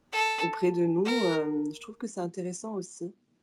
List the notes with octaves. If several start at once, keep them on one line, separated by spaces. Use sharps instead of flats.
A4
A#4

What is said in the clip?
auprès de nous. je trouve que c'est intéressant aussi,